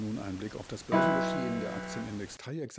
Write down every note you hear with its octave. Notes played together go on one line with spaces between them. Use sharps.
B1 E4 B4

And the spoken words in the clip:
nun ein Blick auf das Börsengeschehen. Der Aktienindex TAIEX